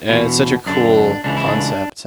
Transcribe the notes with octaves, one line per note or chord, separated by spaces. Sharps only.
E2 B2
F#2 D3 D4
C#2 C#3 E3 D4
E4
D4